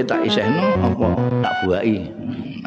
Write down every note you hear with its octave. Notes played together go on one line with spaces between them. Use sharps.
E4
G#3
A4
C5
F#2
F2
B2
B2
F#5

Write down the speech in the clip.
tak isehno, apa tak buai,